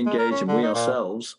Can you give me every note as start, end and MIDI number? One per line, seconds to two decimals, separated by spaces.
0.06 0.17 56
0.18 0.27 70
0.31 0.42 61
0.48 0.62 50
0.63 0.74 63
0.74 0.90 46